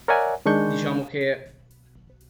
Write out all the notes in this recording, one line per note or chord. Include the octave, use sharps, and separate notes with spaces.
A#4 C#5 D5 E5 F#5 G#5
D#3 G#3 D4 C#6 G6